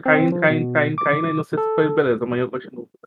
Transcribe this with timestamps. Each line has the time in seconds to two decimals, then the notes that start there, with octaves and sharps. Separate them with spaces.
0.06 C4
0.32 F3
0.50 B2
0.98 D6
1.58 A4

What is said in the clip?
caindo, caindo, caindo, caindo. Aí no sexto foi, beleza, amanhã eu continuo.